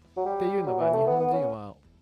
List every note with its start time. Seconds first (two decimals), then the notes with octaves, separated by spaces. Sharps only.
0.17 F#3
0.26 G3
0.66 F#3
0.80 E3
0.93 A3
1.07 B3
1.20 B3
1.33 C#4